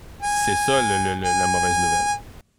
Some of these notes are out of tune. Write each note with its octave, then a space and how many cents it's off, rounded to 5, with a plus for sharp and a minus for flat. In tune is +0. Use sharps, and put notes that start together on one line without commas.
G#5 -10
G#5 -15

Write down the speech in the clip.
C'est ça le- le- le- la mauvaise nouvelle.